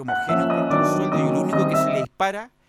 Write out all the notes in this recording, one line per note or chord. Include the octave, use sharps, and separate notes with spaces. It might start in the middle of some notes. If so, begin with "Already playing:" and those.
F#5 F#6
F3 A#3 C#4 E5 E6
D#5 D#6
D#3 F#3 B3 D4 D5 D6
D#3 F#3 A#3 C#4 D#5 D#6
D#3 G3 C4 D#5 D#6
E5 E6